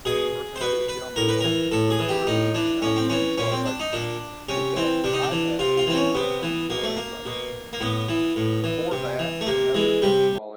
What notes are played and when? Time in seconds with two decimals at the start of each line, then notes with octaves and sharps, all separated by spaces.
0.05 B2 G#4
0.56 C5
0.61 B2 B4
0.88 B4
1.16 A2 A#4
1.28 B4
1.40 E3 A#4
1.71 A2 A4
1.90 G#4
1.99 E3
2.09 G4
2.27 A2 D#4
2.54 E3 D4
2.82 A2 C#4
2.96 C4
3.10 E3 C#4
3.38 A#2 C#4
3.52 C4
3.66 D4
3.80 D#4
3.93 A#2 D4
4.49 C3 C#4
4.76 E3 C4
5.04 C3 D4
5.13 D#4
5.22 D4
5.31 E3
5.59 C3 F4
5.77 F4
5.87 E3 C4
5.96 C#4
6.15 C3 B3
6.43 E3
6.70 B2 A#3
6.83 A3
6.97 A#3
7.26 B2
7.73 A#3
7.81 A2 B3
8.09 E3
8.36 A2
8.64 E3
8.92 C3
9.19 E3
9.41 A3
9.47 C3 A#3
9.74 E3 G#3
10.02 C3 G3